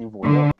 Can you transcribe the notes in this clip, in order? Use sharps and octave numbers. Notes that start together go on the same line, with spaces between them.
D3